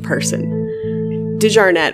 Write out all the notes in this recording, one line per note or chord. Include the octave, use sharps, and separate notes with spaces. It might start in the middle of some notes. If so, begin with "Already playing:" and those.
Already playing: A2 E3 A3
C#5
B4
A4
A2 E3 A3